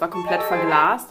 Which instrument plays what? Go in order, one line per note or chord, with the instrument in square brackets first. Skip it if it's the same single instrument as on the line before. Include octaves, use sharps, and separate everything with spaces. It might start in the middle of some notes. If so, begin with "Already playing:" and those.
[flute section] A5 C#6
D#5 G5 G#5
G4 A4 E6
G#4 C5 G5 A5
A5 A#5 C6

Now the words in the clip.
war komplett verglast